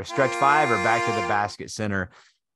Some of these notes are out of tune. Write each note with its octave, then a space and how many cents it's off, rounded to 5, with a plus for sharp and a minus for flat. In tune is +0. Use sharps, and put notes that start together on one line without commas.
A#3 +0 F4 +0 G5 +15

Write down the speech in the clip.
A stretch five or back to the basket center?